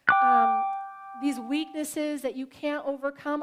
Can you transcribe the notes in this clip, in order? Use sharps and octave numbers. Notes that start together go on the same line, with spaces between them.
G5 D6 F#6